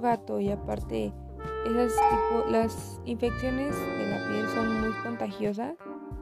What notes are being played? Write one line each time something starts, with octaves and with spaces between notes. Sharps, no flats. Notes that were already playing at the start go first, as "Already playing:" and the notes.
A4
G#5 A#5
A#1 D5
F#2 A2 F3 G4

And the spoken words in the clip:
gato y aparte esas tipo las infecciones de la piel son muy contagiosas,